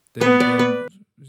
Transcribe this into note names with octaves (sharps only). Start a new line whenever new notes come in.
B3 B4
D5
B4